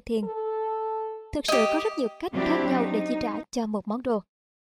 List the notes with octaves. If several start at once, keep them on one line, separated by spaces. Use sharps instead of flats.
A4
G4 D#5
F#3 C4 D4 E4 G4
D#4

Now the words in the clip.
tiền Thực sự có rất nhiều cách khác nhau để chi trả cho một món đồ.